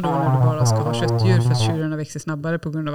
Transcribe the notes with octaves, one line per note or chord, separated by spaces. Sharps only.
D3
C#3
C3
B2
B2
A#2
A2
A#2
A2
A#2
B2
A2